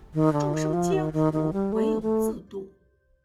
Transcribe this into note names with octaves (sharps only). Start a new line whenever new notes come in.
D#3
D3
D#3
F3
D#3
D#3
D#3
G3
A3
A3